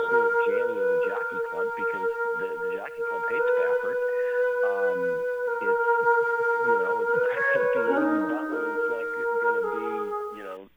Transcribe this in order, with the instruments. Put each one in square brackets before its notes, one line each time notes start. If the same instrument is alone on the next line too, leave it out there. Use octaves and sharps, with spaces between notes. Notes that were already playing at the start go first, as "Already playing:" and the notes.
Already playing: [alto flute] A#4
B4
B4
A#4
A#4
B4
B4
A#4
B4
C#5
B4
A#4
C#4
D#4
D#4
A#4
A#4
G#4